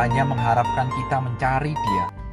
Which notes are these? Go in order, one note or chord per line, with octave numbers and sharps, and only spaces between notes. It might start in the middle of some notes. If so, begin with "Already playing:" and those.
Already playing: A#2 F3
A#5
A5
A#5
C6
A#5
B5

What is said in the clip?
hanya mengharapkan kita mencari Dia